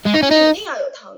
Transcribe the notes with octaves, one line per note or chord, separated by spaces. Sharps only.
G#3
D#4
C#4
D#4